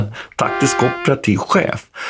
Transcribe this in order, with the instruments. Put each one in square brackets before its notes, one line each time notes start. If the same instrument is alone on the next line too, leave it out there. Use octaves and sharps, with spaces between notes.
[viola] F4 [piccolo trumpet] G4